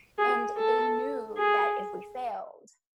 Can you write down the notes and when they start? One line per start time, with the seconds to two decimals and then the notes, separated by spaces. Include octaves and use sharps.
0.18 G#4
0.57 A4
1.38 G#4